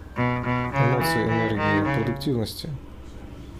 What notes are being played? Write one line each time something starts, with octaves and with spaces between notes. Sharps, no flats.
B2
B2
C#3
E3
E3
D#3
C#3